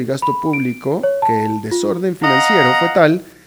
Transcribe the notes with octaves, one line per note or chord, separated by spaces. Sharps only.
B5
D7
C#5
A5
F4
D#5 F5 F#5 A#5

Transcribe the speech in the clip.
y Gasto Público que el desorden financiero fue tal